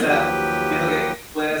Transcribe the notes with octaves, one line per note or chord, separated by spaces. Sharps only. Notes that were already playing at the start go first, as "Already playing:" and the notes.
D#2 F3 F#3 G4 B4 G5